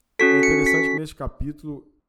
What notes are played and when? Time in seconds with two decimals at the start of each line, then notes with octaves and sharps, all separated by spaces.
0.19 C#4 F#4 A4 B6
0.43 C#7
0.66 B6